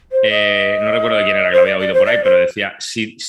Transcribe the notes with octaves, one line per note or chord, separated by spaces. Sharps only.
C5
D#5
C5
D5
D5
C5
D5
C5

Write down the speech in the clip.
eh, no recuerdo de quién era que lo había oído por ahí, pero decía, si,